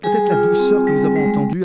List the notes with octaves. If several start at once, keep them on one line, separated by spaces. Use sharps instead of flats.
G3 G#4 G#5
F4
C4
G3
G#3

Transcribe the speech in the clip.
peut-être la douceur que nous avons entendue